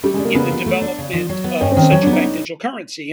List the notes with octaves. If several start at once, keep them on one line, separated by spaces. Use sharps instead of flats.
G3 A3
G#3
D4
A#3
C#3 B3
F3
A3
D4
C#3
F3
F#3
B3
G2 C#4
C4
D#3
C4
F#3 C#4
D4
B3
D#4